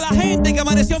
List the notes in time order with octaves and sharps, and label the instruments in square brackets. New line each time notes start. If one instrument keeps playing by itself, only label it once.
[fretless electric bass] G#3
[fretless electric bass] G3 [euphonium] D4
[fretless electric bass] G#3
G#3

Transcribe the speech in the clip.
la gente que amaneció